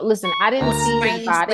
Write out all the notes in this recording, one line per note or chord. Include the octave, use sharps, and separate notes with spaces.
C#6
D2 A#4 A#5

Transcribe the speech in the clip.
Listen, I didn't see his body.